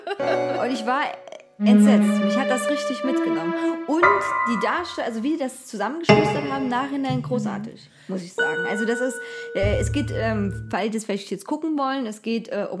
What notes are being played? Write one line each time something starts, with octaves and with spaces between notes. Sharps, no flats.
B2 C#4 D4 C#5 F#5
G#3
D5
E4
B5 C6 D6 D#6 F6 B6
G#3
A#4 F#6
D2 A2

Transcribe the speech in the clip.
und ich war entsetzt. Okay. Mich hat das richtig mitgenommen. Und die Darsteller, also wie die das zusammengeschustert haben, nachhinein großartig, muss ich sagen. Also das ist, äh, es geht, ähm, weil die das vielleicht jetzt gucken wollen, es geht äh, um